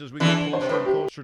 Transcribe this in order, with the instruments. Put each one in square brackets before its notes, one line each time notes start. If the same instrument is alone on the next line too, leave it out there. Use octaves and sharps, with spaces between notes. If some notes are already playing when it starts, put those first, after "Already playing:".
[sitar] E2 E3 [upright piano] D4
[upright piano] C5
[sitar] C3
[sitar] A2 [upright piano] B4
[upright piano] G4